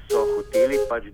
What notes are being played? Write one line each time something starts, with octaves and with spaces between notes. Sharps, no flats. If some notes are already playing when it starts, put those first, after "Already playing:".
G#4
C5
G#4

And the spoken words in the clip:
so hoteli pač,